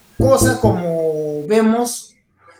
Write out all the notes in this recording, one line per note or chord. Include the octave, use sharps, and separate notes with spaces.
A2
A2
A2